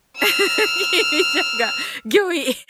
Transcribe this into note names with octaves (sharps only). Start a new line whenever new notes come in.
E6 F6